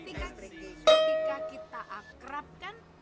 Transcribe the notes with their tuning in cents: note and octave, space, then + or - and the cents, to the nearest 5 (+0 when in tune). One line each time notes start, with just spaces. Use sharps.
D#5 +30